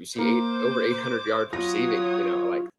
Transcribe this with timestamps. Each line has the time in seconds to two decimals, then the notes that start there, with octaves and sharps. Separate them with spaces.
0.18 A#3 C5 D6
1.53 F#3 F4 C#5 D#6 A#6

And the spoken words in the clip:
You see eight over 800 yards receiving. You know, like